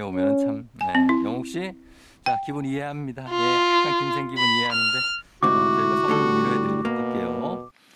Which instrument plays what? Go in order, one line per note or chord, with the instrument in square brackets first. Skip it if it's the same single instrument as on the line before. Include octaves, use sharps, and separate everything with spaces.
[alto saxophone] C#4
[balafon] G#5
C4
E4
G5
[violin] F4
B5
F6
[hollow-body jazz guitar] D2 G#2 C3 [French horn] E4 [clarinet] F#4 [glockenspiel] D6
[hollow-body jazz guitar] A2 D3 A4 [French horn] G3
[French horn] B2 [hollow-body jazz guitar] A#3